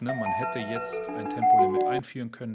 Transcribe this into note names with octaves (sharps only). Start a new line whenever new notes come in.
E5
A5
B4
E5
B4
A4
D4
D4
F#5
F#4
D5